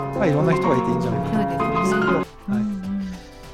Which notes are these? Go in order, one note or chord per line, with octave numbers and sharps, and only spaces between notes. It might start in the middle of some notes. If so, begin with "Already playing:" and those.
Already playing: C#3 C6 D#6
C4
F#3
C6
A#3 A#5 C#6
F1
C#3
C#3
A3 C6 D#6
C6 D#6
F#3
D#6 F#6
F6
C#4 C6 D#6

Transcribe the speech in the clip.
まあ、いろんな人がいていいんじゃないかな。と思うんですけど、うんはい、うん